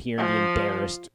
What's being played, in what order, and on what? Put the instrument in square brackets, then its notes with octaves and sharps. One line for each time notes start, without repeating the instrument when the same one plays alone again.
[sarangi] F3